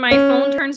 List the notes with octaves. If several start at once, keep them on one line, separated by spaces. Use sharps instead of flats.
C#4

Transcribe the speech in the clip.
my phone turns